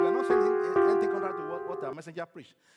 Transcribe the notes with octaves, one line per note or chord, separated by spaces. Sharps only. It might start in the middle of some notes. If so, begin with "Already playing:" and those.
Already playing: F4 G4
F#4 G#4
F4 G4